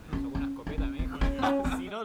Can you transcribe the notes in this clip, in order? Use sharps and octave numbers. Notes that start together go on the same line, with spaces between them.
C#4
C#4
D#4
C#4
C4
C#4
C4
C#4
C4